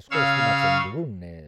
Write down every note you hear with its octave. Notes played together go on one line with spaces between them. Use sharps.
C#3 C#5 F5 E6